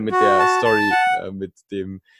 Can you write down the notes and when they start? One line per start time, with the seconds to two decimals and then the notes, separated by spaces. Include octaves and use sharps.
0.12 F#4
0.39 A5
0.65 A5
0.91 F#5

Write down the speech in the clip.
mit der Story, äh, mit dem